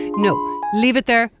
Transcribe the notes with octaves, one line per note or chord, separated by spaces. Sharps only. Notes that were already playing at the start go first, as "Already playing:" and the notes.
Already playing: D4 F4 G#4
C6
B5
G#5